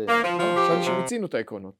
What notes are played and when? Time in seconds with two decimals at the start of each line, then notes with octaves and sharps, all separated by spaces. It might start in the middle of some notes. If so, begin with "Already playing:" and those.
0.08 A#3
0.24 F3
0.39 F3
0.55 G4
0.70 F3
0.86 C3